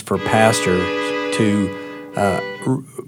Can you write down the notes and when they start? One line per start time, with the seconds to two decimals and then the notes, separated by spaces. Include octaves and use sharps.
0.16 D4 G#4 B4
2.13 G3 B4